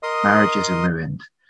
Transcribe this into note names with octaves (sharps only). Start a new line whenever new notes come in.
A#4 D#5 C6 D#6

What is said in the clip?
marriages are ruined,